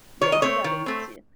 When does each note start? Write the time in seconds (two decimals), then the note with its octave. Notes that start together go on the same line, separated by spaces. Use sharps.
0.21 D#3 C#5
0.32 D#5
0.42 A3 C4 C#5
0.64 D#3
0.86 A3 C4